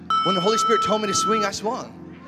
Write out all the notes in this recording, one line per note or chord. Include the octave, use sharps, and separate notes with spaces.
E6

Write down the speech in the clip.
When the Holy Spirit told me to swing, I swung.